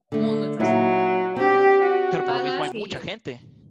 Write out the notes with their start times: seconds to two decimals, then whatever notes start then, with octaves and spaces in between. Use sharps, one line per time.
0.12 D3 A3
0.60 A#2 F#3 D#4 E4
1.36 C4 D4 G4
1.82 F#4